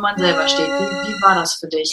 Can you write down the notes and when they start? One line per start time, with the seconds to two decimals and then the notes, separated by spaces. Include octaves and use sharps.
0.15 C#4 F6 B6